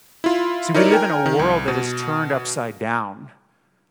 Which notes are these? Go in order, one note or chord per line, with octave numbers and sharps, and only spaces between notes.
E4 F4
D#4 E4 A#4 C#5 D5
A#4 G5 G#5
D#3
C2
B2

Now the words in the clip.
See, we live in a world that is turned upside down,